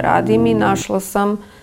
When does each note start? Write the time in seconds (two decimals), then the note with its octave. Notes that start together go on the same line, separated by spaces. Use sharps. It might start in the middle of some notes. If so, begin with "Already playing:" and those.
Already playing: C2 B2 E4
0.09 F4
0.29 E1 E2 C3 E3 E4
0.48 E4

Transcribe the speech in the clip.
radim i našla sam